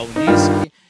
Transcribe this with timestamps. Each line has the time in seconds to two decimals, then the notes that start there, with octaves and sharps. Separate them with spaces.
0.16 D#4
0.27 G1 G2 D#3 G3 F4